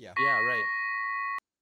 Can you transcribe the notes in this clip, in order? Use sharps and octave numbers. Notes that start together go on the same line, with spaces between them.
C#6 A#6 B6